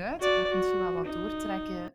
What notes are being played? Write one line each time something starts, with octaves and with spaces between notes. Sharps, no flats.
F#4 D5
F#4
D#4